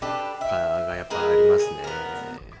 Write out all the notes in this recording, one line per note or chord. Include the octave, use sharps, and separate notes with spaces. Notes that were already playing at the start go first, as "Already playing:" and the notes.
D4 G4 A4 B4
E5
G#3 G#4 A#4 B4
G#4
B3 A#4